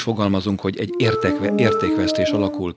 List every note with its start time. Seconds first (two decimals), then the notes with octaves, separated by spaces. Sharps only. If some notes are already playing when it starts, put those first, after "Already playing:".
0.88 F4
1.02 A4
1.26 D4
1.42 G#3
1.62 A4
1.84 D#4
2.05 D#5
2.26 D4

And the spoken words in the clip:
fogalmazunk, hogy egy értékve, értékvesztés alakul